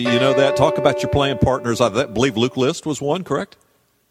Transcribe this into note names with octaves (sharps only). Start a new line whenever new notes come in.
D4 F#4 G4 D5